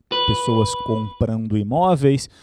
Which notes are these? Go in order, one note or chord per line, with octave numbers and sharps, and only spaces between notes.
B4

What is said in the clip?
pessoas comprando imóveis?